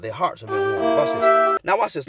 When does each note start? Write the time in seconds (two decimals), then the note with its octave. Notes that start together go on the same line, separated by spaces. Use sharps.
0.49 G4
0.80 A#3 E4
1.20 G4 E5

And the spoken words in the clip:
Their hearts have been warmed. Watch this. Now watch this.